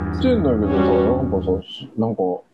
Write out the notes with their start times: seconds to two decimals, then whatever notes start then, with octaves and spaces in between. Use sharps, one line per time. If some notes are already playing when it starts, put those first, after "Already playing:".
Already playing: E2 G2
0.69 G3 C#4 F#4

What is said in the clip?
てんだけどさ、なんかさ、しなんか、